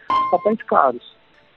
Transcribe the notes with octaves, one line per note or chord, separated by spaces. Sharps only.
C6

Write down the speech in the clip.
os papéis caros.